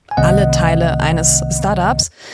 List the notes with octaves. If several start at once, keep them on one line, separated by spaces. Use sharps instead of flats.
G#5
C2 C3 D#3 A3 C4 D#5 F#5